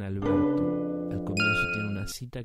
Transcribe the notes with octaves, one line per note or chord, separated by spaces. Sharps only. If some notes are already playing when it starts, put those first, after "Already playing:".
C#3 D4 B4
F2
F6 D#7